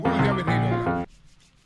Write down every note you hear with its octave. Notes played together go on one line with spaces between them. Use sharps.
F2
C2
D6
A#1
F4
F2